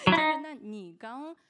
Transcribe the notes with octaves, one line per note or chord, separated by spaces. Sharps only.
F#3
E4
D#4